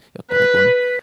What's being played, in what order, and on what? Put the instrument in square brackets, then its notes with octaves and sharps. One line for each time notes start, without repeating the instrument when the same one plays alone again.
[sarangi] B4